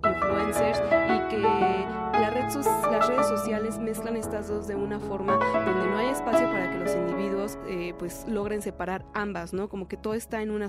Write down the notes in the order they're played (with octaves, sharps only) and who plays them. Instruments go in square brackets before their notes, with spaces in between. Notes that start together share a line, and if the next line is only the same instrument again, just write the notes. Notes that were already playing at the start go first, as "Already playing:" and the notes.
[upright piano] E2 E5 E6
D5 D6
E2
G#4 G#5
B2 D5
D5
G#3
E4 E5
E4 F#4 F#5
A2
A4 A5
F#3 F#4 F#5
A3
A2 G#4 G#5
A2
E3 A4 A5
D5 D6
A3
E5 E6
G#2 D5 D6
G#2
E3
A3
E2
E2
C#3
G#3
A2 C#5 C#6
B4 B5
A2 E4 E5
F#4 F#5
G#3
D4
C#3 E4 E5
C#3
G#3 D5
C#4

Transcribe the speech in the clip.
influencers y que la las redes sociales mezclan estas dos de una forma donde no hay espacio para que los individuos eh, pues logren separar ambas, ¿no? Como que todo está en una